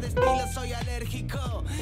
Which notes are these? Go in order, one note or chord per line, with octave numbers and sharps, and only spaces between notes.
B4
C5
G5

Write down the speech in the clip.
de estilo soy alérgico.